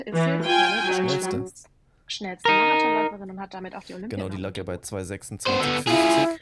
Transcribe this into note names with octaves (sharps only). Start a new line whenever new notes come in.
E3
F4 G5 G#5
F#3
D#4 A#4
B3 C5
D3 B3
E4 F4 G#4